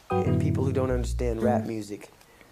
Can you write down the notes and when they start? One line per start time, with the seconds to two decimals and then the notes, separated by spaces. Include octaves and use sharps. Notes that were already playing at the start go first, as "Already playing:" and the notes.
0.10 G2 F#3 F#4 B4 G5 D#6
0.25 F#2 A2 D3 F#3 B3 E4
0.90 A#1
1.42 G#2 A3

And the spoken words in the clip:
and people who don't understand rap music,